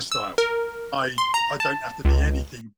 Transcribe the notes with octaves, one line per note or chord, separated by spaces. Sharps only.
E6
A#4
C6
A#5
A5
C#2